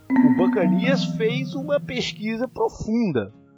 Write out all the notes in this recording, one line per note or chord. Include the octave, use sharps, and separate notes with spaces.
C4
B3
B3
F#3
E3
D3
E3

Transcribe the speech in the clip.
o Buccaneers fez uma pesquisa profunda